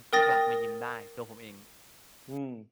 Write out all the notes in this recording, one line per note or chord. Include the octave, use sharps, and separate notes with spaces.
A#4 G5 D#6 A6 A#6